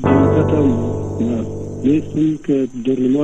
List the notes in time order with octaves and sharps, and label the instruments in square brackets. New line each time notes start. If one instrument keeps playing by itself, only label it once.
[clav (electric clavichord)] G1 E2 A3 B3 E5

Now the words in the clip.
در هم نیستم که دورنما